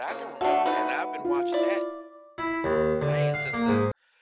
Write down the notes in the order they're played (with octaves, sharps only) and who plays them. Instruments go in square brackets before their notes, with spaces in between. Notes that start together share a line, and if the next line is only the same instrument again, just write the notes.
[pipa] C#3 A#3
[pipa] A3 D4 [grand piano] F#4
[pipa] A3 D#4 B4
[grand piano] F4
[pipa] E4 D5
[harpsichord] E4
D#2
D3
F5
A#3
G#2